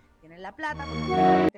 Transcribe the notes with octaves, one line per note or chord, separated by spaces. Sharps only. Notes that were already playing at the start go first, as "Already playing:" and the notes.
D#2 C#6
F#2 D#4 E4 F#4